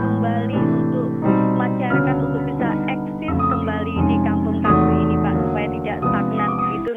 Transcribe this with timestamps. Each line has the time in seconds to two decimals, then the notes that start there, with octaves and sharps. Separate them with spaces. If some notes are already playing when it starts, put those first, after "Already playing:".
Already playing: A2 E3 G#3 B3 G6
0.53 C3 E3 A3 D4
1.22 B2 G3 C4 D#4
1.90 D2 C#3 F#3 B3 D4 F6
2.59 D3 G3 B3 D#4
3.28 F2 C#3 F3 A3 E6
3.39 D#6
3.51 E6
3.96 F2 C3 D#3 G#3 C#4
4.65 E2 C3 D#3 F#3 A3 D#6
5.34 D3 F#3 A#3
6.02 C3 F3 G#3 B3 D4 D#6
6.37 D#6
6.48 D6
6.59 D#6
6.71 E4